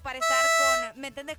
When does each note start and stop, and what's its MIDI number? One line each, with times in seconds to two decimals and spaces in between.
0.22 0.85 76